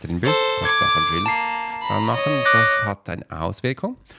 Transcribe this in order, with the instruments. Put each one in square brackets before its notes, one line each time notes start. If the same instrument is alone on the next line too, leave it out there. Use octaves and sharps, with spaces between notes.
[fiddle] A4 C5
[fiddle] D6 [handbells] G#6
[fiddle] A#3 [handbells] A5 C7
[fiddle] A#5 B5
C#5 D#5
[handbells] D6 F#6 A#6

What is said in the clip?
drin bist. Du kannst auch ein Schild dran machen. Das hat eine Auswirkung.